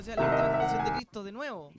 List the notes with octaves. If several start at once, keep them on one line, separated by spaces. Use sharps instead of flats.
C2 C3 D#3 E5
D#5
E5
E5
F#5
G#5